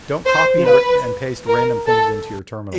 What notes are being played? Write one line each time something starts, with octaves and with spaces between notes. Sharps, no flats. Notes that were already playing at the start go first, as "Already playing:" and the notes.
C5
B4
A#4
A4